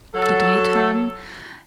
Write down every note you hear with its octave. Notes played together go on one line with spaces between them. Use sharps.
F#3 A4